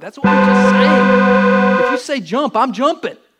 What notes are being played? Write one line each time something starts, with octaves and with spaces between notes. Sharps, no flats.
G3 B3 B4 C5 A5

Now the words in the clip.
That's what we just sang. If you say jump, I'm jumping.